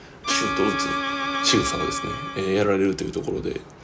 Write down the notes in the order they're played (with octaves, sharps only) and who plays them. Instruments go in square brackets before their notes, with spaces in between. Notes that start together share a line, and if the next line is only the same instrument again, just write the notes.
[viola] C#4 D6